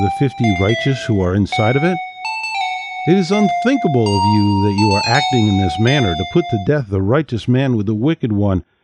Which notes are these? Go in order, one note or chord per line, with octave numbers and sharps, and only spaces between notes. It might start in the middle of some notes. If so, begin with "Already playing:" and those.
Already playing: G5
F5
F5
E5
F#5
A5
A5
G5
F#5
F5
A#5
A5
A5
G#5
F#5
F5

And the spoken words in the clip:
the fifty righteous who are inside of it? It is unthinkable of you that you are acting in this manner to put to death the righteous man with the wicked one,